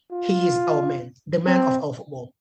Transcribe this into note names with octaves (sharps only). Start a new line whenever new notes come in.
F4
C4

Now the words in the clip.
he is our man, the man of our football.